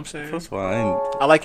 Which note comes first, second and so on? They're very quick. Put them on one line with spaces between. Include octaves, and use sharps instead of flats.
C#5 G#4 A5 F5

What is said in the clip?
I'm saying? first of all, I ain't. I like